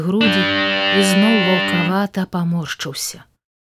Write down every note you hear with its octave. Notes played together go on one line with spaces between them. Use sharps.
G3 D4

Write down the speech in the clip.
грудзі і зноў ваўкавата паморшчыўся.